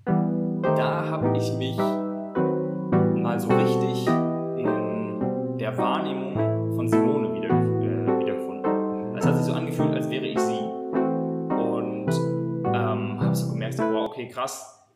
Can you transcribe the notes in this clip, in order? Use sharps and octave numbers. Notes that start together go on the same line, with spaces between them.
E3 G3 B3
D#3 A3 D#4 G4 C5
A2 E3 B3 D#4 G4
G3 D#4 G4 B4 E5
D#3 F#3 C4 F#4 B4
A2 E3 G3 B3 F#4
B2 G3 C4 F#4 A4
E3 B3 E4 G4 D#5
F#3 A3 D#4 G4 C5
B2 G3 C4
G3 C4 D#4 F#4
A2 E3 A3 E4
B2 A3 E4 A4
A2 E3 B3 F#4
G3 C4 F#4 A4
G3 D#4 F#4 A4 C5
C3 E3 B3 D#4 A4
C3 D#3 A3 D#4 G4
A3 C4 F#4
E3 A3 C4 F#4
G3 C4 D#4 F#4
C3 E3 A3 E4 B4
A2 G3 B3 F#4
C3 E3 G3
A3 E4 B4